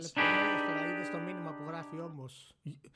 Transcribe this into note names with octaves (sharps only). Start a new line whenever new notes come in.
D4 D#4 G4 G#4 B4